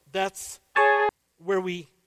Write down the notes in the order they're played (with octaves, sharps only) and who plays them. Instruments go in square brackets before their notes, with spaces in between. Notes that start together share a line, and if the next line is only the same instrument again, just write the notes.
[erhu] G#4 [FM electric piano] C#5 G#5 A5